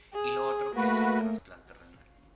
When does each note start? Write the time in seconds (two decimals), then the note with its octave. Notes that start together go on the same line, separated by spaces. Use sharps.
0.14 G#4
0.76 A3 A#3 F#4 B4